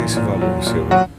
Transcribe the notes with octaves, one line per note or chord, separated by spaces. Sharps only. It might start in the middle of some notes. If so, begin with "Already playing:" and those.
Already playing: A#2 E3 F#3
A#2
F#3
A#2
F#3 F#4